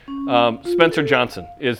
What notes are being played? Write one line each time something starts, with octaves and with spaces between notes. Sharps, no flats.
C#4
F5
F4
A4
F5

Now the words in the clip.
Um, Spencer Johnson is